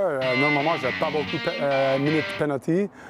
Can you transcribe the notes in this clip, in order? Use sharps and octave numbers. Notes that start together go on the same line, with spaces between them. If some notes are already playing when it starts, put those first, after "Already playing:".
D3 D4
D3 D#3
F#2
A#3
D3 G5
G#2 G3